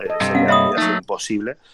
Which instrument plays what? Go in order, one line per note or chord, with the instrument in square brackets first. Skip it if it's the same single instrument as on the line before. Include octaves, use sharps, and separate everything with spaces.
[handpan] A4 D#5
[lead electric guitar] G2 C3
[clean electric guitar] B3 C#4 [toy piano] F5 F#5
[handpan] A#3 [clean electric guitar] C#5 D#5 B5 [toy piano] E5 D#6
[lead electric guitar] F#3 A3 [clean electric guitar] D#4